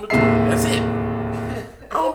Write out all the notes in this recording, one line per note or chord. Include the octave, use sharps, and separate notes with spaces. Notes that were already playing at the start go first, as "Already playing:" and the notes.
D1 D#2 C3 G#3 E5 C7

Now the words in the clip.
between. That's it. I don't